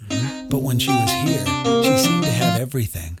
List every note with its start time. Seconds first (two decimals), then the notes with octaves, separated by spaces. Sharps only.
0.10 C4 D#4
0.50 C3
0.87 C4 G4
1.07 F4
1.26 C3 D#4
1.46 D4
1.65 C3 A#3
1.84 C4
2.03 F3 D4
2.22 D#4
2.41 F3 F4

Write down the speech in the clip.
Mm-hmm. But when she was here, she seemed to have everything.